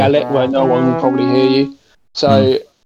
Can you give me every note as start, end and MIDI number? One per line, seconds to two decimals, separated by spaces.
0.13 0.45 47
0.56 1.00 52
1.01 1.67 61